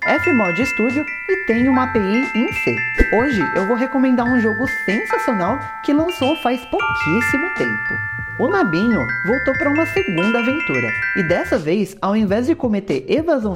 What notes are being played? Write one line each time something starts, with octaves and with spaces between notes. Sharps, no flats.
B5 F6 A6 C7
C7 E7
C7 E7
C7 E7
B6 D7
A6 C7
B6 D7
A5 E6 G6
C7 E7
D7 F7
D7
C7 E7
A6 C7
G6 B6
G6
A5 E6 G6
A6
A6
A6 C7
B6 D7
A5 E6 G6
D7 F7
E7 G7
A5 D6 F6 D7 F7
C7 E7
A6 C7
A6
A6
B5 F6
B6
C7
G6 B6
A6 C7
A6 C7
C7 E7
D7 F7
B5 F6 E7 G7
D7 F7
C7 E7
B6 D7
A6 C7
G6 B6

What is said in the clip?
Fmod Studio e tem uma API em C. Hoje eu vou recomendar um jogo sensacional que lançou faz pouquíssimo tempo. O Nabinho voltou para uma segunda aventura, e dessa vez, ao invés de cometer evasão